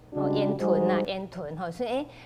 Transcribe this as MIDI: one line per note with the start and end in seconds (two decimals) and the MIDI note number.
0.13 0.53 49
0.13 0.53 55
0.13 0.53 56
0.13 0.53 62
0.13 0.53 66
0.59 1.01 55
0.59 1.01 56
0.59 1.01 63
0.59 1.01 66
0.59 1.01 72